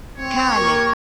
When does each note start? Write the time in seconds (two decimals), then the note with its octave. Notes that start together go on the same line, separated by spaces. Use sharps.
0.18 C4 C#5
0.54 A#3 G4 A#4 C#6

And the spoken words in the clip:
Cale.